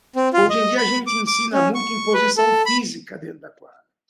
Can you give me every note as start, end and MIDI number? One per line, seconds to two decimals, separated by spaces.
0.16 0.28 60
0.33 0.46 65
0.50 0.74 75
0.78 0.98 83
1.07 1.21 86
1.27 1.46 86
1.53 1.69 61
1.75 2.13 85
2.14 2.30 71
2.37 2.62 69
2.66 2.77 83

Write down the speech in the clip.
Hoje em dia a gente ensina muito em posição física dentro da quadra.